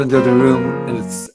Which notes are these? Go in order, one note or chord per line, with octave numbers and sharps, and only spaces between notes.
G3 C4 C5
B3 B4
F#2 A#4
B4
A#3 A#4
C#3 F3
F#2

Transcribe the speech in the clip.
in the other room, and it's